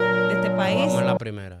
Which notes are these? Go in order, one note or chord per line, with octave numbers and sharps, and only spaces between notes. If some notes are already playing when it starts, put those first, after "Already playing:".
Already playing: A#2 F#3 D4 A#4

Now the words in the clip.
de este Nos país. vamos en la primera.